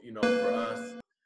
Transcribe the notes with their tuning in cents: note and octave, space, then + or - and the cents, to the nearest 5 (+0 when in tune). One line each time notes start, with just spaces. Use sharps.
A#3 +0 B4 +0